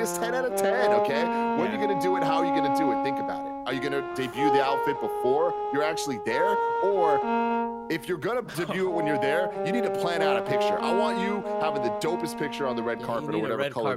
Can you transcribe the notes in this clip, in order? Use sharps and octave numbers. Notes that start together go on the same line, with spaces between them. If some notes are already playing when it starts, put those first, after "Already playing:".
Already playing: F3
G3
G#3
A#3
C#4
F4
G#4
A#4
G#4
A#4
G#4
A#3
G#3
G3
G3
G#3
A#3
G#3
A#3